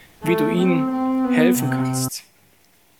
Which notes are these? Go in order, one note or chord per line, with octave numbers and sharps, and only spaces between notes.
A3
C4
C4
B3
C3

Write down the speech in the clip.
wie du ihnen helfen kannst.